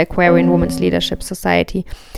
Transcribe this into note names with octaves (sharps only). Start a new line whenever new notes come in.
E3 C4 A#4 C#5 F#5